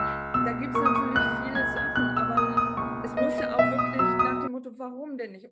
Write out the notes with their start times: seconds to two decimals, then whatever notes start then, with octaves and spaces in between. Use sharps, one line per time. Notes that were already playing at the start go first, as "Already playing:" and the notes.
Already playing: C#2 E6
0.34 B2 E6
0.74 A#3 C#6
0.86 D#6
0.96 C#6
1.15 C#2 F#6
1.55 C#2 G#6
1.77 G#6
1.96 B2 F#6
2.17 E6
2.37 A#3 D#6
2.57 D#6
2.77 C#2 C#6
3.17 B3 D#5
3.38 D#5
3.59 B2 E5
3.79 D#6
3.99 F#3 E6
4.19 D#6